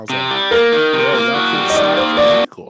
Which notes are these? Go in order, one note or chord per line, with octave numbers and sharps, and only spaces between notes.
C3
G3
A#3 A#4
D#3
C3
A#3
F#4
G3
D#5
D#3 D5
A#3 C5
F#4 D5